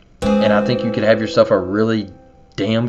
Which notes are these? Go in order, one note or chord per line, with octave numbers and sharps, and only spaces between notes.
E3 G#3 C4 C#4 G#4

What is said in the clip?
and I think you could have yourself a really damn